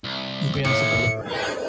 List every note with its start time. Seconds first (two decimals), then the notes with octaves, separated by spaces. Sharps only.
0.04 C2
0.65 D#2 A2 E3 C#7